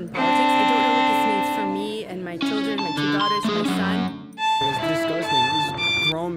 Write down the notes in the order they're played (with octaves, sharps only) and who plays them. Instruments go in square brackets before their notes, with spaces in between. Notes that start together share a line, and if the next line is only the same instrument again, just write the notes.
[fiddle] C4 D4
[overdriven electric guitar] C#4
A5
D3
C6
A3 G#4
F#3 C#4
[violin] A5
E4
A5
D6